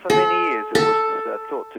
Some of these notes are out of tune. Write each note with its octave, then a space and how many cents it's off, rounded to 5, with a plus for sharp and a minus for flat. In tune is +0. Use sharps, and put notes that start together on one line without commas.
A4 -40
A4 +5